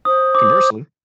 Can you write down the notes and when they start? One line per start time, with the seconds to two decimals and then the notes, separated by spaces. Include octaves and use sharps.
0.05 C5 D#6
0.35 D6